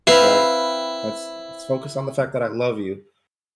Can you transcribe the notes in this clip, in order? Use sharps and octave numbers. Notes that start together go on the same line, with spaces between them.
C4 E4 B4 F5